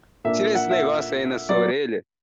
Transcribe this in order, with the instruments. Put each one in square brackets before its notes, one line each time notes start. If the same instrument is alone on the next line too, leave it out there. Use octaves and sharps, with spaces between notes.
[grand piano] A#2 A#3 D4 E5
F#5
E5
F#3 B3 D5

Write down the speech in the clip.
Tira esse negócio aí na sua orelha.